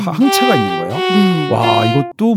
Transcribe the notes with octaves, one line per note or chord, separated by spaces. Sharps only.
G4
F#4
F4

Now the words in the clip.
음. 항체가 있는 거예요 네. 와 이것도